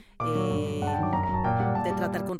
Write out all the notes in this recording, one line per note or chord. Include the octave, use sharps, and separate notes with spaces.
A#2 D6
F#3
G2
F#3
G2 F#5
A5
G5
D#3 F#3 D6
F#2 A#5
A#5
F#3 A5
A#2 G5
G3 F#5
A#2 A5
G3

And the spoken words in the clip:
eh, de tratar con